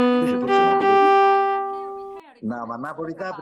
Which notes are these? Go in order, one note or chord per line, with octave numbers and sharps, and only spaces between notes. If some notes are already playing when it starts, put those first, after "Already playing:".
Already playing: B3
G4
G4